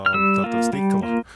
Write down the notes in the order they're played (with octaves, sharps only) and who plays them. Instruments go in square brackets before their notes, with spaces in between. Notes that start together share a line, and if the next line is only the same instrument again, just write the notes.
[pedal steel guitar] F6
G3 E6
A#3 F4
G3
A#3 F4